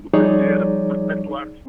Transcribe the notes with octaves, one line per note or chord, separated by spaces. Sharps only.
F3 G3 D#4 G#4 C#5 D5